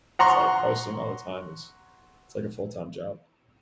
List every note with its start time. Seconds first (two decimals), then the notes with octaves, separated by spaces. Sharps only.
0.19 F#5 A#5 C6 C#6